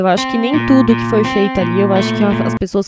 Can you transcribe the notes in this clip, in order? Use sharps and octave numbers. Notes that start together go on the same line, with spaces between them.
C4
A#2
A#2
C4
A#2
A3
A#2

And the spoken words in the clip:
Eu acho que nem tudo que foi feito ali, eu acho que a- as pessoas